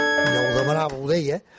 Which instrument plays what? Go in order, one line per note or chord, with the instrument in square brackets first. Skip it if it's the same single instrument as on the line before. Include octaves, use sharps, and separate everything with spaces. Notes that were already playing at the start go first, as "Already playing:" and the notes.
Already playing: [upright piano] D4 A4 [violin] G#6
[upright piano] D4
D4